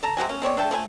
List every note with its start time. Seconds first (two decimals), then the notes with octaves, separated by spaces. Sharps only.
0.03 A4 A5 A#5
0.17 C3 C4 F#4 G#5
0.29 C#4
0.42 G#3 C4 C#5 D5
0.57 D4 E5 G5 A5
0.71 F3 A3 B4 G#5